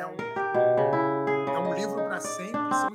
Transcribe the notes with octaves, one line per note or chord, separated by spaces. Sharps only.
A#4
G4
B2
C#3
E4
G#4
C#3
D#5
D#4
D5
D4
C4